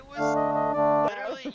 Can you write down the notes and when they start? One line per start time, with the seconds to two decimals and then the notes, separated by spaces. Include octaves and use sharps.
0.16 D3 A3 D4 F5
0.35 D#5
0.55 D#5
0.73 D3 A3 D4 D5